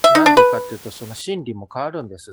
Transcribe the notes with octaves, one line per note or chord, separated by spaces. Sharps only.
E5
D#4
D4
B4